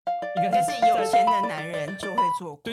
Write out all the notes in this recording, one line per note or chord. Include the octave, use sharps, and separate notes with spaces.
F5
D5
F5
F5
D5
F5
A4
F5
B5
D5
D5
D5
D5
D5
B5